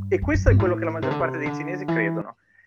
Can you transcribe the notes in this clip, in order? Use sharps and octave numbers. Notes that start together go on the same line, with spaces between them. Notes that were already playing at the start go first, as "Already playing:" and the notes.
Already playing: G2
E2
F#2
G2
A2
C3
D3
C3
D3
E3